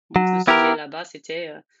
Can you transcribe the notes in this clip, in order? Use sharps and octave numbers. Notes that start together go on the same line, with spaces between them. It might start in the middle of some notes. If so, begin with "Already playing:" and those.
F#3
B3 E4 G4 A#4